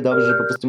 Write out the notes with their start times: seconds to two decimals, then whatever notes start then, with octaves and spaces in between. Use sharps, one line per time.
0.11 G4 A#4 D5 F6
0.25 F6
0.29 G6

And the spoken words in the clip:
dobrzy, że po prostu